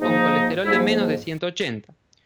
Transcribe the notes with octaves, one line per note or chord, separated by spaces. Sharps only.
G#2 F3 A#3 D#4
G#2 F3 A#3 E4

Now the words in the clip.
con colesterol de menos de 180.